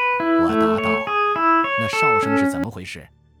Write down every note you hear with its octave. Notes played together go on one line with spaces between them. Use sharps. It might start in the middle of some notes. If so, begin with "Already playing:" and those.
Already playing: B4
E4
A3
C#5
G#4
E4
C#5
A4
C#4